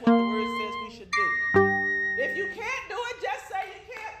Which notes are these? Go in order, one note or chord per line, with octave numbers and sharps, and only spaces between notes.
A#3 C6
D6 A#6 C7
G2 G4